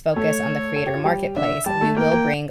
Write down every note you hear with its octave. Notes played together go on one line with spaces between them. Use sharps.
A3 A4 C#5
A4
G4
F4
G3 G4
D3 D4 E5
G3 G4 A5
A3 A4
A#3 A#4 G5
A#3 A#4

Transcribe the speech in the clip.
focus on the creator marketplace, we will bring